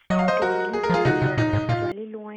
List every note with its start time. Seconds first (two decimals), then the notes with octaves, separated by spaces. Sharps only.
0.10 F#3 D#5
0.19 F5
0.28 C5 D#5
0.42 F#4 A#4
0.73 G#4
0.83 A#4
0.90 F3
0.94 F4 G#4
1.05 C3 D#4 F#4
1.22 C3
1.37 A#2 D#4
1.53 G#2
1.69 A#2 F4